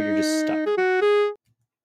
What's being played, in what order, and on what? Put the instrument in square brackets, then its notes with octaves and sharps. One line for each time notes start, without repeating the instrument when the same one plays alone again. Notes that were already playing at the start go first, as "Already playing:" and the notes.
Already playing: [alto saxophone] D#4
G#4
F#4
G#4